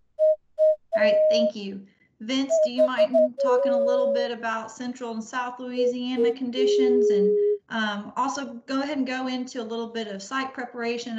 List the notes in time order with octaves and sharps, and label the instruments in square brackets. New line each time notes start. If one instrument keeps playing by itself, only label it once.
[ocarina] D#5
D#5
E5
D#5
E5
D#5
D#5
D#5
E5
D#5
C#5
B4
C#5
B4
A#4
G#4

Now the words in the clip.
All right, thank you. Vince, do you mind talking a little bit about Central and South Louisiana conditions and um, also go ahead and go into a little bit of site preparation.